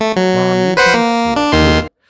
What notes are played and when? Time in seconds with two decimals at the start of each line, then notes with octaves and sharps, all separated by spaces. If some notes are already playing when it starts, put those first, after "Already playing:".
0.01 A3
0.16 F#3
0.77 B4 C5 F#5
0.94 A#3
1.36 D4
1.52 D#2 D#3 C6